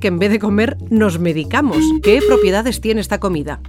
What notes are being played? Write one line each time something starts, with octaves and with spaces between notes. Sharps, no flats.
D#4
G#4
G#4